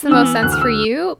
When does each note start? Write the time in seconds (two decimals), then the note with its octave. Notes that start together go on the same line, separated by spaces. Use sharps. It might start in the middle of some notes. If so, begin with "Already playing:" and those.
0.11 E3 E6
0.42 D2 F#6
0.52 F6
0.61 E6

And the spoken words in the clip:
the mm-hmm. most sense for you,